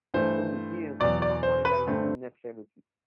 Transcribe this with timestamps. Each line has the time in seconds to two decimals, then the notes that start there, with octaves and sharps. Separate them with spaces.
0.14 G2 E3 A3 C5
1.00 E2 B2 F#3 D5
1.22 D5
1.43 C5
1.65 B4
1.87 G2 D3 A3 C4